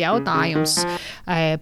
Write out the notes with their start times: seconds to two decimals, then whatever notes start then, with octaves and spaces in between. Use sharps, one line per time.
0.12 C#3
0.34 C#3
0.55 D#3
0.77 F3